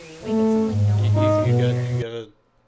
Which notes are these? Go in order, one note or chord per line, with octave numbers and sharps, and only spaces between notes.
A3
G#2
D#4
B2